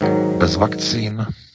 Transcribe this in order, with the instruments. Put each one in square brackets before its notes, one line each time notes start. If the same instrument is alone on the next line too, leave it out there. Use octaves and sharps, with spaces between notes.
[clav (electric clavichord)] G#2 D#3 F#3